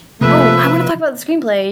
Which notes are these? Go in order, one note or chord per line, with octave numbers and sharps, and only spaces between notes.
C3 F3 A3 A#3 B4 E5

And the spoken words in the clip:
Oh, I want to talk about the screenplay.